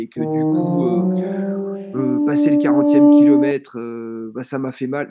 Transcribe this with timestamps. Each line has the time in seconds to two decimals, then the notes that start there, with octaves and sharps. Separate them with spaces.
0.17 D#3
0.53 F3
0.88 F#3
1.23 G3
1.95 D4
2.65 D4